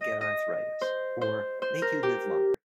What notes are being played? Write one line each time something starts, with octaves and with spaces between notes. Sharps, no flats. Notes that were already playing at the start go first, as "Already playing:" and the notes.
D#5
D#5
C5
C5
C5
A#4
G4